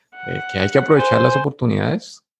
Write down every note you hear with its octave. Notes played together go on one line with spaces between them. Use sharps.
F#5
C5 G#5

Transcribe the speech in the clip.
de que hay que aprovechar las oportunidades.